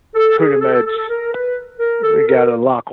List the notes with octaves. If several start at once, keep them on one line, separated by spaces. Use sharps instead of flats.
A4
G#4
A4
A4
A4
A4
A#4
B4
A#4
A4
A#4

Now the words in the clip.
pretty much they got a lock